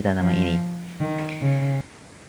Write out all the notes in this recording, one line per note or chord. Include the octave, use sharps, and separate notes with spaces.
F3
D#3
C#3